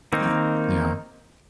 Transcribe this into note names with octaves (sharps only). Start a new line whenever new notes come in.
D#3 A#3 C4 D#4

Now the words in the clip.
Ja. Ja.